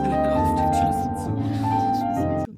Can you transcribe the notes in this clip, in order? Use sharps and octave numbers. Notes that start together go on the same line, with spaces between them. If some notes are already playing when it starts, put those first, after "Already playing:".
Already playing: D2 D3 G3 C4 G5
D#5
F2 D#3 A#3 A5
G5
F5
G1 G2 D3 G5
A1 G2 D3
A5
G1 G2 D3 G5
F5
F2 C3 D#3 G3 C4 D#5